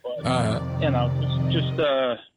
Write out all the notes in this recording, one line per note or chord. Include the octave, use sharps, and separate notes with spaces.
F2 C3 D#3 D5
D5
D#5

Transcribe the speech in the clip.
But Uh-huh. you know, just just uh,